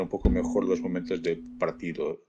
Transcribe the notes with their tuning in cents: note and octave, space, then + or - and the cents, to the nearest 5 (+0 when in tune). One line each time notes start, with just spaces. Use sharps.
B3 +0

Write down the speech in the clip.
un poco mejor los momentos del partido